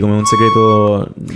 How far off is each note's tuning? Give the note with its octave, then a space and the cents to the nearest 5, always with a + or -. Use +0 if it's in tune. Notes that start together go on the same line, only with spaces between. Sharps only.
C#6 +5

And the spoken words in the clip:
Come un segreto...